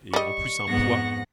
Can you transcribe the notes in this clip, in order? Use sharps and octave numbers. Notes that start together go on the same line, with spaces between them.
G3 D#5 C#6
F2 G#2 B3 F#5 A#6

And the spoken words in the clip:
et en plus un poids.